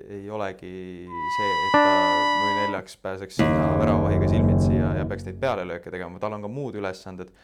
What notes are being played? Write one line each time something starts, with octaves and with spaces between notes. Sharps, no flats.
B5
D4
F#1 D#2